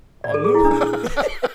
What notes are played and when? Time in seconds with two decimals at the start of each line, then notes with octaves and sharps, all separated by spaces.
0.24 D5
0.34 A4
0.44 G#4
0.55 E4
0.65 D4